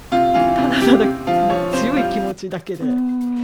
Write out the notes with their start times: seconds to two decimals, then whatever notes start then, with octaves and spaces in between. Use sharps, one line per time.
0.12 C3 F4
0.34 E3 F4
0.58 C3
0.81 C3 G4
1.04 C3
1.27 F3 F4
1.50 F3 C#5
1.73 C3 C5
1.96 G3 F4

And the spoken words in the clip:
ただただこの強い気持ちだけで